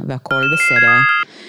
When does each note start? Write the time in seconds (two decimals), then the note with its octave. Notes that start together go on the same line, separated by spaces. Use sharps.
0.31 F6
0.43 E7
0.60 C7
0.76 G#6
0.87 D#6
1.09 F6